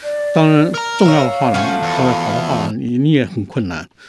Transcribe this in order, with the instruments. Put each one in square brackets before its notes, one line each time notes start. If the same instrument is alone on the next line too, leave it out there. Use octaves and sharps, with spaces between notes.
[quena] D5
[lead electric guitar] A#4 A#5
[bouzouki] C#5 E5 [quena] F5
[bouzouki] F3 A3 F#4 [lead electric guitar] C#4
[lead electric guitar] E2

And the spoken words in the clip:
当然，重要的画廊，稍微好的画廊，你你也很困难，